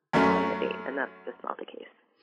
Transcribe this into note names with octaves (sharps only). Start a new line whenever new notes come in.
F#2 F#3 A3 C#4